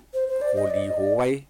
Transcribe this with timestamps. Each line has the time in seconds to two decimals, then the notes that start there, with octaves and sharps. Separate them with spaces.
0.14 C5
0.29 C5
0.42 D5
0.56 D#5
0.70 D5
0.84 D#5
0.97 D5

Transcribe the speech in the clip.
โหดีโหไว้